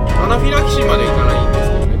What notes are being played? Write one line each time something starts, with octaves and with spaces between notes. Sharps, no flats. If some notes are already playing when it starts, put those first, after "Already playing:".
Already playing: B3 C#4 D#4 F#4
F#2 C#3 G#3 B4 D#5
G#4 C#5
B4 D#5
F#2 D#3 G#3 G#4 C#5
D#4 G#4
C#4 F#4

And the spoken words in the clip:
アナフィラキシーまでいかないんですけどね。